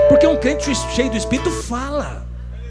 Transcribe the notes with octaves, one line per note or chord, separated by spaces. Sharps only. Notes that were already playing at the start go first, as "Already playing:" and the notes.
Already playing: D3 G3 D4 A4
B2 A3 E4 A4
B2 A3 E4 A4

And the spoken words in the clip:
Porque um crente cheio do Espírito fala.